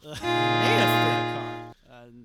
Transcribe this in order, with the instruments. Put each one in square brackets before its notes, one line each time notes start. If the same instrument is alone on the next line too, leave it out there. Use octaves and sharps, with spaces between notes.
[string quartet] A#2 D#4 F4 G#4